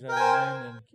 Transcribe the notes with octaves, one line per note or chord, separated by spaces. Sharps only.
A#4 C5 G5 G#5